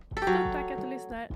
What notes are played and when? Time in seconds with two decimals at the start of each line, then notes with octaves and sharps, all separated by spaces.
0.17 A4
0.22 G4
0.27 F#3